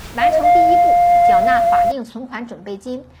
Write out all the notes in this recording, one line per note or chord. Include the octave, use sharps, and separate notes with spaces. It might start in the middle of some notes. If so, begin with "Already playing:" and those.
F5
D#5
F5